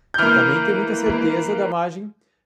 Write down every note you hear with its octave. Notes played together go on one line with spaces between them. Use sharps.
G6
E3 A#3 F6
E3 A#3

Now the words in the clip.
E também ter muita certeza da margem